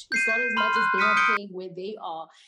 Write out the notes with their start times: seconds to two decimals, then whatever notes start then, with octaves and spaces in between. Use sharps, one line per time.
0.12 G6 C7 D#7
0.29 G6
0.57 B5 C6 F6
0.74 C6 F#6
0.98 D#6 F6 B6 C#7 D#7
1.17 D#6 G6 C#7 D7 G7